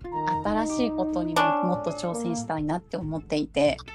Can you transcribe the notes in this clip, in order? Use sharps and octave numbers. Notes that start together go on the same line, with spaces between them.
D#3 A#5
D#4
C#4 D4
A#3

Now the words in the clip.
新しいことにももっと挑戦したいなって思っていて、